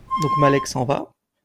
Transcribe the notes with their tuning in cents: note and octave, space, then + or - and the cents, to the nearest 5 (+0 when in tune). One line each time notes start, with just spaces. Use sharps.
C6 +25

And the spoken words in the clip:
donc Malek s'en va.